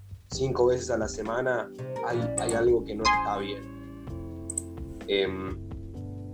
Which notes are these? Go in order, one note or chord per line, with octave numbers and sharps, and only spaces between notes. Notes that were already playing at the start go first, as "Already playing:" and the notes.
C3
A#4
A#2 E3
G3
F3 F#4
G#2 F#3 F#4
G#5 C6 D#6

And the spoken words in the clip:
cinco veces a la semana, hay, hay algo que no está bien. Em,